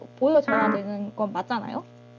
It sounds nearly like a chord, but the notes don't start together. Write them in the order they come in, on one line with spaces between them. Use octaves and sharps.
C#4 A3 D4 G#3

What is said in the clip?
보여줘야 되는 건 맞잖아요.